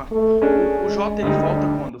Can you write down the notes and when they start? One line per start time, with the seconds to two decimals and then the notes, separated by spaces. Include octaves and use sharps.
0.11 A3
0.42 C#4 D4 G#4
0.86 G#3
1.22 D2 G3 D#4
1.53 D4